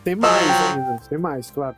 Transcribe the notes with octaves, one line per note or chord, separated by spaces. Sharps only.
F3 F#3 D#5 E6
G5